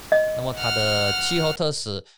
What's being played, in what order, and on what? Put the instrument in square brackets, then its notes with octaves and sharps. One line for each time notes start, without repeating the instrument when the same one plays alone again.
[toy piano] D#5
[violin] F#5 F6